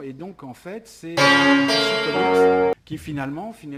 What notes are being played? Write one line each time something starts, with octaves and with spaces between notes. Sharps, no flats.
C#3 F3 C#4
A3 A#3
F#2 A#4